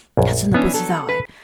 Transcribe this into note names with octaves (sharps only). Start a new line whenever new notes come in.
A#1 F#2
E3 B3 C#4 D4
F#3 A4
B4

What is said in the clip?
他真的不知道诶